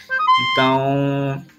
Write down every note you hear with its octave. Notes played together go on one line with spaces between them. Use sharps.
C5
D#6
C6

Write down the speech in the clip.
Então,